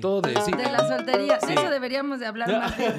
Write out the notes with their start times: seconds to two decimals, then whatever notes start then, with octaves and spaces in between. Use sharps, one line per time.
0.24 A3
0.36 G#3
0.53 C#3
0.65 C#4
0.78 D#5
0.99 E4
1.14 G3
1.29 D#5
1.43 C#3
1.57 D4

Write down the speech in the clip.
Todo de sí. De la soltería. Sí. De eso deberíamos de hablar más.